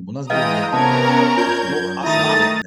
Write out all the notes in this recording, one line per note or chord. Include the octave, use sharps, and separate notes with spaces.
E3 G#3 B4 D#5 F5 G5 A#5 D#6
C3 B3 C#4 A#4 A5 A#5 G#6
F4 D5 G6 G#6
D#3 A3 E4 E5 A#5 B5 D#6 A6